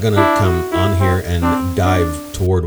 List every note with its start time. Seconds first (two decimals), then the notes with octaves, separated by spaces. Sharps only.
0.16 D4 E4
0.44 F#4
0.72 E4
1.00 C4
1.42 C4 D4
1.85 D4